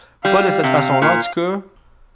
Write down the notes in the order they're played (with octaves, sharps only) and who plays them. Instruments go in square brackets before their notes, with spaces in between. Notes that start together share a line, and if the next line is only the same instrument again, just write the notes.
[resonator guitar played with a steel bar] G3 [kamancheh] F5
[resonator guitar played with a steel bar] C3
A#2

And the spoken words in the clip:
Pas de cette façon-là, en tout cas.